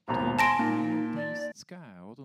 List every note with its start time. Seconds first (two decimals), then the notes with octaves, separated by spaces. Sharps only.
0.08 G#1 D#2 B2 A#5
0.39 G#5 A5 C6 A#6 D7
0.59 A#2 D#4
1.16 D5